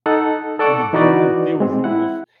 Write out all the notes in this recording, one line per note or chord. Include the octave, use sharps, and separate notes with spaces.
D#4 A4 F#5
A4 D5 F#5 C#6 D6 E6
E3 D#4 F#4 B4 D5
G#3 C4
E4 F#5